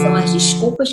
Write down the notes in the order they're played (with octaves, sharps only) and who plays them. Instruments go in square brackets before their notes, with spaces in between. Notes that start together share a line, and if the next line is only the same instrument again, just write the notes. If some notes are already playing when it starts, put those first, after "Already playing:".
Already playing: [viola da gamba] D3 [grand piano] F3